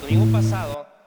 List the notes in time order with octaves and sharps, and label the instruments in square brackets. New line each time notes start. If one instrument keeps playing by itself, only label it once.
[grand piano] A2